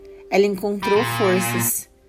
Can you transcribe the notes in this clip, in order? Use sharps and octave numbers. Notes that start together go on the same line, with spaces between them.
G3
A#2